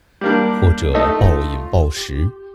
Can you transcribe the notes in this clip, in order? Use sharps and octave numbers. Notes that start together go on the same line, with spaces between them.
G3 A#3 D4
A3 D#4 A4 D#5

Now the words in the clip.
或者暴饮暴食，